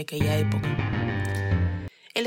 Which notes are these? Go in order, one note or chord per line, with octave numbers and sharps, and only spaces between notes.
G#2 C3
A#2 D3
G#2 C3
G2 A#2
G2
F2